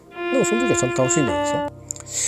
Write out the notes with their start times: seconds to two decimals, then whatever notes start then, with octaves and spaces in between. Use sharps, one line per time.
0.15 F4
0.99 F4
1.28 D4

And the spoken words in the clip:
でもその時はちゃんと楽しんでるんですよ。